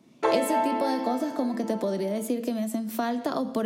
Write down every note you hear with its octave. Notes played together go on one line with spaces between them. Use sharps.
E4 A4 C5 E5 A5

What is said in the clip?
ese tipo de cosas como que te podría decir que me hacen falta o por